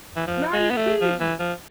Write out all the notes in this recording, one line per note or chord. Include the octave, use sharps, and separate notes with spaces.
E3
F3
G#3
B3
A3
F3
E3
F3